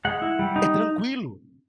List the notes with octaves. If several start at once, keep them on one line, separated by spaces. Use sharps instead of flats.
G#3 F#5
E4
G3
D#4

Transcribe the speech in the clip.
é tranquilo,